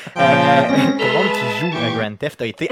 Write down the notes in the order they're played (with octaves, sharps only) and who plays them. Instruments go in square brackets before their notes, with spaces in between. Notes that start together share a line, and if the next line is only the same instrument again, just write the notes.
[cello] A#2 G5 [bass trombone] F3
[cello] G#3 [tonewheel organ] C4 A#6 [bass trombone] C#4
[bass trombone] G#3 [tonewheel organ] A4 A#5 C6 [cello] B4 E5
[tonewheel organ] A5
[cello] A#2 G4 [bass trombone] E3 [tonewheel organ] C#6